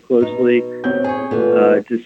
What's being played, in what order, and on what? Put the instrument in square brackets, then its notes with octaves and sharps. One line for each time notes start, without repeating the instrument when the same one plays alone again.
[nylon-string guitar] B2 D#4
[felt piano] C4 C#5 G6
[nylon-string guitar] G#4 C#5 [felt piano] G#5
[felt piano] A#2 A3 [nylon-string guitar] E3 B3